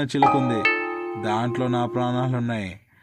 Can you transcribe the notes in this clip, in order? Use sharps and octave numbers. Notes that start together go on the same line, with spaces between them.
D#4 C#5 G5 G#5 D#6
F4 A4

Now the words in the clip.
చిలుక ఉంది దాంట్లో నా ప్రాణాలు ఉన్నాయి